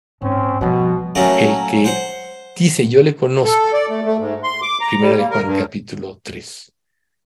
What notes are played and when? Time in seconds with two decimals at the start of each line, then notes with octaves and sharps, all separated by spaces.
0.22 G#2 C4 C#4
0.61 B2 F3 G3
1.15 F#3 A3 A#3 C#4 F#4
1.84 C5 F#5
3.44 A4
3.73 D5
3.89 A3
4.05 A3
4.19 G#2
4.43 C6
4.62 D6
4.81 A#5
5.01 G3
5.18 A#3
5.31 A#4
5.45 G2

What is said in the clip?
el que dice yo le conozco, primera de Juan capítulo 3,